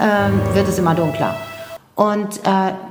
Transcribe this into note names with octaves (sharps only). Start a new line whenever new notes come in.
E2 G#2 D#3 G3 C#5
E5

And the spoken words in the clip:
äh, wird es immer dunkler. Und äh,